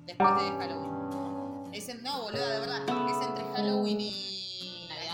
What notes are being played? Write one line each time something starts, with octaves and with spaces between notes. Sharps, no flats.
G2 G3 C#4 F#5 A#5 D6
C#3
A3 B3 E6
G#3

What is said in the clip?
Después de Halloween. Es en- no, boluda, de verdad. Es entre Halloween y Navidad.